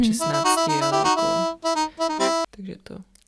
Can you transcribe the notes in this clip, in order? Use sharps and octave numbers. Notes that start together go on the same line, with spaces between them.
E4
E4
D#4 F#4
E4
D#4
E4
E4 G4
D#4 F#4
E4
E4
D#4
E4
D#4
G3 C4 E4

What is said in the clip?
od 16, ale jako takže to